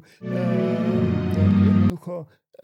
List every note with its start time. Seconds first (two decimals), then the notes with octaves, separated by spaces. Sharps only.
0.19 B2 F#3 A3 D5
0.55 A#2 F#3 A3 D#5
0.91 F#2 D3 F3 D#5
1.27 G2 D#3 G3 A#3 D#5